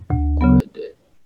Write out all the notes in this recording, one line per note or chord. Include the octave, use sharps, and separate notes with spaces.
D2
C#3 F#3 B3